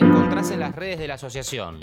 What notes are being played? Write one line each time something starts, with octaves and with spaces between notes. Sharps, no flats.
G2 F3 B3